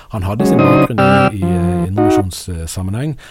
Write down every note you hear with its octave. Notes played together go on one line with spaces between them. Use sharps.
F#3 G#3 C#4
C#3 F#3 D4 D#4 C5 D#6
C3 G3 D5 G5 E6 F6
F3
D#4 F#4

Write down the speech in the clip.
Han hadde sin bakgrunn i, i eh, indremisjonssammenheng,